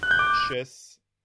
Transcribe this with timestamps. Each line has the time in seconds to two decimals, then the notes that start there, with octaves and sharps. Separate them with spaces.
0.03 F#6
0.11 G6
0.19 D6